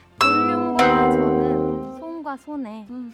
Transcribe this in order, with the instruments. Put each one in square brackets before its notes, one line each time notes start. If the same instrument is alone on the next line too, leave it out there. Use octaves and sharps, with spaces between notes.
[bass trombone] G#2 [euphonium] B3 [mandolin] E6
[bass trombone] D#2 [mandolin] C4 [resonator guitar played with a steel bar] B4 F#5